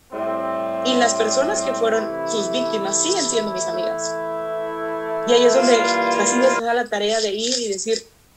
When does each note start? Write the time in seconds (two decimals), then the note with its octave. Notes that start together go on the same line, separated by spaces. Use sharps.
0.12 A2 G3 C4
1.92 C3 E3 A3 E4
3.72 E3 A3 E4
5.51 E3 G3 A#3 F4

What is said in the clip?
Y las personas que fueron sus víctimas siguen siendo mis amigas. Y ahí es donde casi se da la tarea de ir y decir,